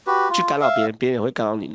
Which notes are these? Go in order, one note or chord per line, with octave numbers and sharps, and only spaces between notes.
F#4 G4 B4
F4
E5 F5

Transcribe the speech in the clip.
去干扰别人，别人也会干扰你。